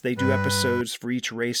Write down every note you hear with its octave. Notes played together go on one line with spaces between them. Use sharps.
G2 B4